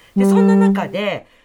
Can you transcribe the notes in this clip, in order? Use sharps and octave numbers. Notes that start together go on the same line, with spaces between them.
G3